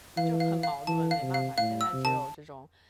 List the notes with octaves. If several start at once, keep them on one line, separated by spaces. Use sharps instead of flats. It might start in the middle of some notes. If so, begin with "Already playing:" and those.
E3 F5
F5
F5
E3 A5
F5
C3
F5
A2 F5
E6
C3
A5